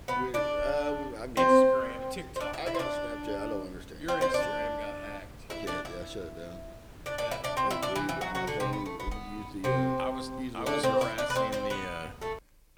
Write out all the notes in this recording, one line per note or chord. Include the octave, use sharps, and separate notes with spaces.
B3 B4
D4 D5
C4 C5
C5
D4 D5
E4 E5
E4 E5
C5
D4 D5
C4 C5
C4 C5
D4 D5
E4 E5
D4 D5
E4 E5
D4 D5
D4 D5
E4 E5
D4 D5
C4 C5
E4 E5
D4 D5
E3 E4
E3 E4
F#3 F#4
F#3 F#4
D3 D4
C3 C4
B3
A3
B3
B3
C3 C4
D3 D4
C4 C5
E4 E5
D4 D5
B4
C4 C5
C4 C5
B3 B4
A3 A4